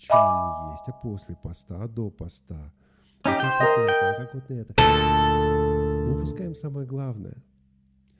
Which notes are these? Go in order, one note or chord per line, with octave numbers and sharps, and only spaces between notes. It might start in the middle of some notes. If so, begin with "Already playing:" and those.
D#5 E5 G#5 B5 D6
C#4 D#4 G4
C5 G5
A#4 D#5
G5
D2 A#2 A4